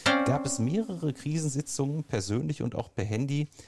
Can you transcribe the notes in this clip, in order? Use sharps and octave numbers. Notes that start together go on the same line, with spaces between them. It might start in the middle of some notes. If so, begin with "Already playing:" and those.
C4 C#4 C5 D5 F5